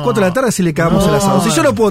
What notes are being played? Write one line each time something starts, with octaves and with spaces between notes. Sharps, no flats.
A3
F#3
G#3
G3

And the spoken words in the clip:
4 de la tarde si le cagamos No. el asado. Si yo no puedo